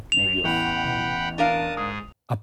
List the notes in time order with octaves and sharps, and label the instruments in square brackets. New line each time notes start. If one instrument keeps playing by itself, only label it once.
[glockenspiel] F7
[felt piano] A1 E2 [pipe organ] F#5 G5 B5
[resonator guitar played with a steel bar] D4 A#4 F5 [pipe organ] A5 D#6
[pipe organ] G#2 G#4 [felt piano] D#6